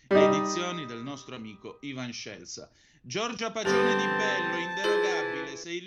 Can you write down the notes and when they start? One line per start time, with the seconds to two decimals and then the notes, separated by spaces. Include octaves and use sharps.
0.11 G3 D#4
3.65 G2 D3 B3 C4 G4 A5
4.84 E3 F4 G#4 C5